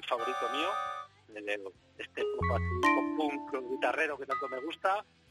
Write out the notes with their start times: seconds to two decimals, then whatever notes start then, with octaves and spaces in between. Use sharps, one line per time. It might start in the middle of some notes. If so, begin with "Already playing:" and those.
0.18 C#5 D5 F#5 G5 D6 D#6
2.20 G#4
2.41 F2 C#6 B6
2.83 D4 E4 A5 C6 A#6 D7
4.31 D#6 B6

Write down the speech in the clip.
favorito mío, este pop así, pop punk guitarrero que tanto me gusta,